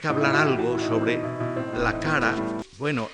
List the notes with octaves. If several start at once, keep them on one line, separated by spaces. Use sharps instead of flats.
A2 D#4
A2 E4
F#4
E3 G4
E3 F#4
A2 E4
D#4
E3 C4
B2 D#4
B2 E4
B2 E4
A2 C4
D#4
A2
E4
E3 D#4
E3 B3
A2 A3
A2 G3